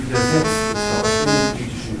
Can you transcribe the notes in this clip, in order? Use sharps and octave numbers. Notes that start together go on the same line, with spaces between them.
B3
A3
G#3
A3
G#3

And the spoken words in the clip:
widersetzt, und zwar aus innenpolitischen